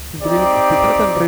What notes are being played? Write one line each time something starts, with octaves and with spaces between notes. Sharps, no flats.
C4 D#4 G4 D5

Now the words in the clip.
increíble. Te, te tratan re